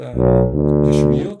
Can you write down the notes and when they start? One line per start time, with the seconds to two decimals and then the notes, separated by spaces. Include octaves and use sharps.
0.16 B1
0.53 D2